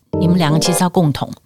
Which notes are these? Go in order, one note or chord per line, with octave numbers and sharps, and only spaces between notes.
F#2 D#3 G3 D#4 A4
D#3
G3 A#3 D4
G4 B4 C5 D5 F5 G#5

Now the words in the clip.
你们两个其实要共同。